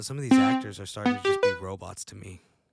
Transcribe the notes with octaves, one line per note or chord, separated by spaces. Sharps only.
C4
B3
G4
B4